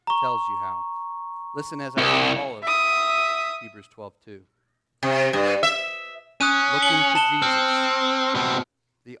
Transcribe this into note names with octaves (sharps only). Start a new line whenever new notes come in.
A#5 C#6
C2 C#7
E5 D#6
C3
G2
E5
C#4 D#6 F#6 D#7
C#7 F#7 G7
A5 E7 G7
C4 F6
B2 C4